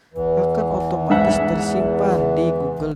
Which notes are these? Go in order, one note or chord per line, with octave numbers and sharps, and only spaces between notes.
E2 E3
G#2 E5 F#5